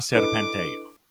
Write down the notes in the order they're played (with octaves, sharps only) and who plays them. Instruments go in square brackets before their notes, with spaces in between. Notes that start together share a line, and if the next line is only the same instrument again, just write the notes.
[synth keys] D4 B4 [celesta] E4 A4 D#5 [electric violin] D6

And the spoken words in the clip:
serpenteio.